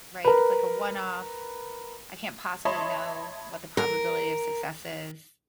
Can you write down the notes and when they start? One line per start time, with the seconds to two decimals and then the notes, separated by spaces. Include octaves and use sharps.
0.24 A#4 B4
2.65 C#5 D#5 E5 A5 B5 C6
3.77 A#4